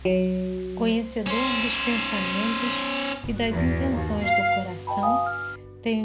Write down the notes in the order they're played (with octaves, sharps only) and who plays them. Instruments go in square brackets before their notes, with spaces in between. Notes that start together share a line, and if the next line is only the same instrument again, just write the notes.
[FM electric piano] F#3
[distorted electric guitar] C#4 C5
[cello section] E2
D#2
F5
[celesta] D#5 G5 A5 B5
F5 G#5 D#6
F6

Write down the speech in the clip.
Conhecedor dos pensamentos e das intenções do coração, tem